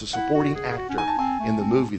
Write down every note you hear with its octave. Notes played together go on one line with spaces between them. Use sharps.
E4 F#5
F#4
G#4
G#4
F#4
C#4
D#4 G#5
A5
C4 G#5
A3
C4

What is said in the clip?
a supporting actor in the movie